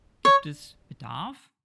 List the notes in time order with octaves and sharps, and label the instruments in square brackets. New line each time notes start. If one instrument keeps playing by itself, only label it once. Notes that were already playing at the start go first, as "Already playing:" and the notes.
[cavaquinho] C#5